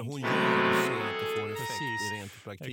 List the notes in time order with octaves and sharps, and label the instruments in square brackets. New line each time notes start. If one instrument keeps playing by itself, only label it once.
[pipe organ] C3 E3 F#3 G#3 A3 B3
G#4 A4
A#5